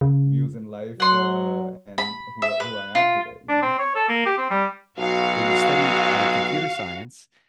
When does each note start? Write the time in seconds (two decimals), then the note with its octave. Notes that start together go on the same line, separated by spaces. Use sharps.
0.01 C#3
1.00 F#3 F#5 C6
1.98 B5
2.42 E5
2.60 B4
2.95 F4
3.49 D4
3.62 C4
3.79 C#5
3.95 A4
4.09 A#3
4.26 G4
4.38 C4
4.50 G3
4.98 B1 F#4 F5